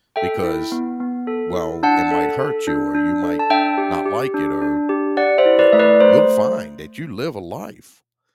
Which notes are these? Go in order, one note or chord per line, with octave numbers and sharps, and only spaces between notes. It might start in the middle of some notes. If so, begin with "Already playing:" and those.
A4 E5 G5
E4
B3
B3
A4
E4
D4 F#5 A5
A4
A4
D4
D4
A4
A5
D4 E5 G5
G4
G4
D4
D4
G4
G4 D5 F#5
C5 E5
E4
B4 D5
A3 E5
B4 D5
A3 C5